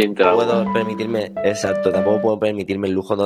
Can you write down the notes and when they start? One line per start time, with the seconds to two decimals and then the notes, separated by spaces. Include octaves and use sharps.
0.23 A4 A5
0.52 G3
0.66 B5
0.80 E4
1.09 G3
1.37 A4 E5
1.64 G3 D5
1.94 G3 D5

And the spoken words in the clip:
puedo permitirme, exacto, tampoco puedo permitirme el lujo ¿no?